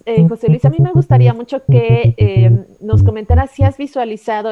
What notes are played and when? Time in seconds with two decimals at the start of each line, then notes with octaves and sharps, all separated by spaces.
0.17 E3
0.48 D#3
0.64 C#3
0.79 C#3
0.95 C#3
1.10 B2
1.69 C#3
1.73 B2
1.89 B2
2.04 A#2
2.21 G#2
2.36 A#2
2.93 G#2
2.99 G2
3.30 E2
3.61 G2